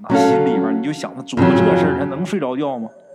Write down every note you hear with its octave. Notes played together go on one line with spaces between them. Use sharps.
F#3 C#4 F#4 A4 F5
F2 C#3 F#3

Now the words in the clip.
那心里边你就想，他琢磨这事儿，他能睡着觉吗？